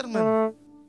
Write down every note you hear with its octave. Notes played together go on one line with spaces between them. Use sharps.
A3